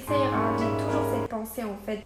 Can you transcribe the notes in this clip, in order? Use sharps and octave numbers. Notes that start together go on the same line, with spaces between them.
G#2 C6
G3 A#3 C#4 C#6
G#2 E5
G3 A#3 C#4 A#4